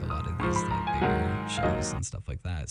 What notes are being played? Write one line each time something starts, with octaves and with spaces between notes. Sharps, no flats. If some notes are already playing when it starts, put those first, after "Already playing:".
Already playing: G#2 F3
D#6
G#2 F3 C#6
B5
A#5
G#5
G#2 D#3 F#3 F#5
F5
D#2 D#3 F#3 D#5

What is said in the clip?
a lot of these like bigger shows and stuff like that.